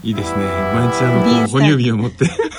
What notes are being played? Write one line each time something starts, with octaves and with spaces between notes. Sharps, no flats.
E3 G3 B3 E4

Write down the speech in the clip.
いいですね。毎日あの、こう、哺乳瓶を持って、